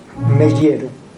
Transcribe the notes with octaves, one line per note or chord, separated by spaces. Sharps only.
A#1 A#2 C#4